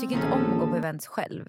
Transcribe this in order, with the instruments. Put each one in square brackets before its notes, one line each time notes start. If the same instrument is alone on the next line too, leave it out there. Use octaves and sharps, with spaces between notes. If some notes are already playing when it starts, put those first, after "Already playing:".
[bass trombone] A#1 [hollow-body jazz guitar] D#3 F3 C#4 [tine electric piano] A#3 [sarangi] A4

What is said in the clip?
tycker inte om att gå på events själv.